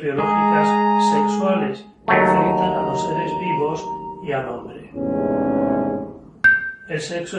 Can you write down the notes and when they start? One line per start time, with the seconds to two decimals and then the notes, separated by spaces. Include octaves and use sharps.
0.18 G#3 G#4 A#5
2.08 D#2 F#3 A3 A#5
4.95 A1 E2 G#2 C3 C#4
6.44 G6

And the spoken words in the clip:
biológicas sexuales que afectan a los seres vivos y al hombre. El sexo